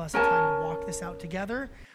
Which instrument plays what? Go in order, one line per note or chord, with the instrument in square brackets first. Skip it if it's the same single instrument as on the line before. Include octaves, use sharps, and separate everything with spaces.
[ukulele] C#4 A#4 G#5 A5